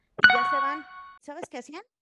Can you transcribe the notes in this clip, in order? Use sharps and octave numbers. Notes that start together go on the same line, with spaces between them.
F#6
F#5
C#6